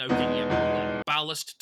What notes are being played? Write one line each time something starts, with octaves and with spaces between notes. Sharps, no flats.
E2 B2 G#3 B3 D#4
E2 B2 G#3 B3 D#4